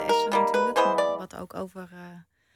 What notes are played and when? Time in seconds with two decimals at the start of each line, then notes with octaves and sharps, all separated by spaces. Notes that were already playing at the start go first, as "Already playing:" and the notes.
Already playing: D#3 G3 A#3
0.09 A#4
0.32 D#3 G3 A#3
0.54 B4
0.76 E3 G#3 B3 C5
0.98 D5